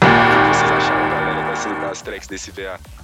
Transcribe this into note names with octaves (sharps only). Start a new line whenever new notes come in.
G#1 D#2 A#2